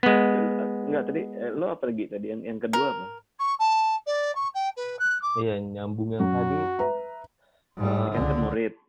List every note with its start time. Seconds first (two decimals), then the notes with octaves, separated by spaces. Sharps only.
0.03 G#3 B3
2.73 A#4
3.39 C#6
3.59 A5
4.06 D5
4.35 C#6
4.54 G5
4.76 B4
4.99 F#6
5.21 D6
6.20 F#2 F#4
6.79 B4 E5 A#5
7.76 G#2 G3
8.11 C#2 D3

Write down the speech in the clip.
Enggak tadi eh, lo apa lagi tadi yang yang kedua apa? Iya nyambung yang tadi. Uh, kan ke murid.